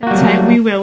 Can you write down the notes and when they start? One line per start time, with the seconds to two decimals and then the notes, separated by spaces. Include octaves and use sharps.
0.03 A#3
0.07 F#4
0.11 G3
0.15 F#3
0.19 A3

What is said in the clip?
That's right. We will.